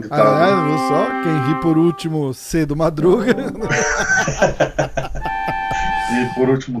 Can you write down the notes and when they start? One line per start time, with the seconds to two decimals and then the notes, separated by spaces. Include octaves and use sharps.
0.21 C4 G4 D6
2.98 D3 G3 C4
3.57 A4 A#4 D5 F#5
5.23 G5 A5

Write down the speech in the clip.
ditado. Ah, é, viu só? Quem ri por último cedo madruga. E por último,